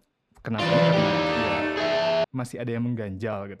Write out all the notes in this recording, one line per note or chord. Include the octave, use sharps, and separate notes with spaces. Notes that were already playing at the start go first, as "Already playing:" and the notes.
C#3 E3 G#3 F4 D5
D#4 G4
A3
G#4 E5